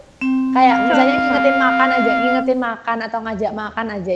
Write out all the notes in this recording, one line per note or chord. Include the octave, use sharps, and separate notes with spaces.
C4
F5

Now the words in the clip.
Kayak misalnya ngingetin makan aja, ngingetin makan atau ngajak makan aja.